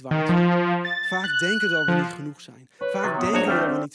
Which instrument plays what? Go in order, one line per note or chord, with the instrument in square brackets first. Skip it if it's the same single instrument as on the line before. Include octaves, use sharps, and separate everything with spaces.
[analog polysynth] D#3
F3
A6
F#6
F3
[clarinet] B4 [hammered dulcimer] C#5 [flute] F#6
[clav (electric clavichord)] C3 D#3 F#3 [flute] A6
[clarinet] B3 [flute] D#6
[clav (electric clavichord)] A#1 F#4 C#5 [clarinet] F#3 [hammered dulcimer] D4
[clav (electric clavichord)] D2 G3 A3 [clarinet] C4 [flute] F6
[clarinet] C4 [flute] C5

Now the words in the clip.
waard zijn. Vaak denken we dat we niet genoeg zijn. Vaak denken we dat we niet